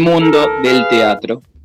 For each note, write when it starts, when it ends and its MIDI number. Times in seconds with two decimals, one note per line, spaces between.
0.21 0.63 69
0.21 0.63 70
0.65 1.16 68
0.65 1.16 71
0.65 1.16 77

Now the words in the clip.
mundo del teatro.